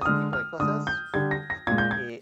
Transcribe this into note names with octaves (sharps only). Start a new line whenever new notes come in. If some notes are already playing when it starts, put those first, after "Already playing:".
D#6
D3 G#3 F6
F6
D3 G#3 D#6
G6
D3 G3 G#6
A#6
A#6
A#2 G#3 G#6
G6
G#6